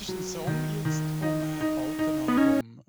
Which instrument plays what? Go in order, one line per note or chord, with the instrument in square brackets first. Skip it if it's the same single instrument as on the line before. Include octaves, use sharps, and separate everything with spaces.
[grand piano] F#3
D#3
D#3
D#4
D#4
D#4
[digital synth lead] B3
[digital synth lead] C#4 [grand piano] D#4